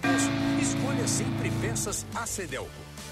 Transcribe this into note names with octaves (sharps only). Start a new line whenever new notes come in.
A2 C#3 C#4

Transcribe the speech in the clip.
bolso. Escolha sempre peças a Cedelco.